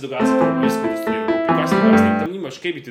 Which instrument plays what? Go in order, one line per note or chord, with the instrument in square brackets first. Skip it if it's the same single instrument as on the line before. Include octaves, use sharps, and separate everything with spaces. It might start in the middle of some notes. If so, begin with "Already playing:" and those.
[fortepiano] A3 [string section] C4
[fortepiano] E3
A3
E4
A3
E4
[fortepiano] E3 [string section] C4
[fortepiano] G3
[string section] A3
[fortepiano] G2